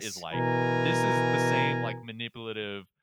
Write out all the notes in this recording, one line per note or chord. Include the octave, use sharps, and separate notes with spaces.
B2 E3 A#4 G#5 A#5